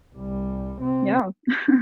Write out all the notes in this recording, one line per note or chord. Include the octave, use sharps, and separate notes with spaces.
C2 G3
C3 C4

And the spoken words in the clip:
ja.